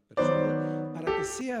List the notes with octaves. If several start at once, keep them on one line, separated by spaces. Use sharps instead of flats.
D#3 F#3 B3 C5 D5
G4 A4